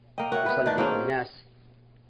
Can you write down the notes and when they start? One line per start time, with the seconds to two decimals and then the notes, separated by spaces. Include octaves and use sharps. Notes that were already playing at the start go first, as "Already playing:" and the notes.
0.18 A#3 D#5 G5
0.32 F#4 A#4 C#5 E5
0.46 B3 B4
0.66 D#3 D4
0.78 A#3 C4 C#4 F#4 G#4 C5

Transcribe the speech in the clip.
يصلي بالناس